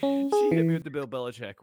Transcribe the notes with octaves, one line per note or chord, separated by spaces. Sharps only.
C#4
G#4
E3